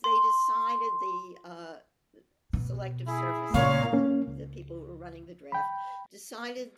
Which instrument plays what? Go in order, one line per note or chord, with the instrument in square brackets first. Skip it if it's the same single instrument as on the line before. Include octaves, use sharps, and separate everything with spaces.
[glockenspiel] C6
[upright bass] B2
[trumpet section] E4 G#4
[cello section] A#2 [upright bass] C#3 [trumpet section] C#5 [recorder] F5
[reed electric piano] A#3 C#4
C#2
G5 B5